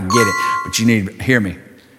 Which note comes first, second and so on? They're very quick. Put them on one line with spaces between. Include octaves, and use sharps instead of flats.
C#6 C6 F6 B6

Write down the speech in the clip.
get it. But you need to hear me.